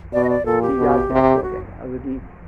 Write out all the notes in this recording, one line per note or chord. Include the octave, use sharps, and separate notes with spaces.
B2 D5
D#5
D5
A#2 A4
G4
B2
C3
F#4